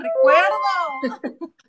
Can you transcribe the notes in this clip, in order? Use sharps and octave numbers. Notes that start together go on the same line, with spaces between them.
E5
C5
C#6
D5
C6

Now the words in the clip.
recuerdo.